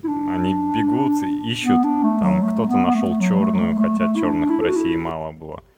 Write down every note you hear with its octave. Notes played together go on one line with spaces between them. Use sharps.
E4
D4
B3
D4
A3
F#3
A3
B3
B3
A3
F#3
A3
F#3
A3
A3
A3
E4
D4
E4
A4
F#4
E4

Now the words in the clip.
они бегут, ищут. Там кто-то нашел черную, хотя черных в России мало было.